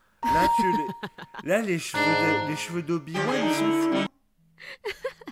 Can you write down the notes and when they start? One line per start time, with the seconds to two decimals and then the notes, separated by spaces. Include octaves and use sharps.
0.23 A#5
1.94 G#2 D4 A#5 F#6
3.14 D#2 F3 G4
3.28 D3 G#4
3.41 D3 D#4
3.55 E4
3.92 D3 G3 D#4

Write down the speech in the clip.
Là, les, cheveux de- d'Obi-Wan, ils sont flous.